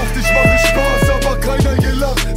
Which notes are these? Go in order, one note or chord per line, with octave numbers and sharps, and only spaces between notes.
E5
C#5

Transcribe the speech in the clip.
Ich mache Spaß, aber keiner hier lacht.